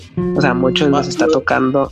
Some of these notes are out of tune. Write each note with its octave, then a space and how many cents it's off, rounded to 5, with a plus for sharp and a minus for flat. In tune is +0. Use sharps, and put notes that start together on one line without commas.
F3 +40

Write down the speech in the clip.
O sea, muchos nos está tocando.